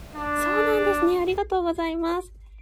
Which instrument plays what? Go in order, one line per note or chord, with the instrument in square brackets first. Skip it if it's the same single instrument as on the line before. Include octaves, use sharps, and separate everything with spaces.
[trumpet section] D4